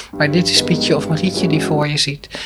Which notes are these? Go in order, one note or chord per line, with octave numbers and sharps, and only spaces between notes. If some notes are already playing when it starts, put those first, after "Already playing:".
G2
D#3 G#3 B3 D#4
G2
E3 G#3 C#4 F#4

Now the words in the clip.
Maar dit is Pietje of Marietje die voor je ziet.